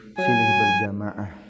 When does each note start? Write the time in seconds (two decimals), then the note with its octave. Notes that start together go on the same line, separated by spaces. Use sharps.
0.18 F#3 G#5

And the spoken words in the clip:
silih berjamaah.